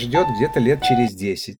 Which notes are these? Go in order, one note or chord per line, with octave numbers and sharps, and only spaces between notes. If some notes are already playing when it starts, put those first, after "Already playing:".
A5
F#5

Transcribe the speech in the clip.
ждет где-то лет через 10.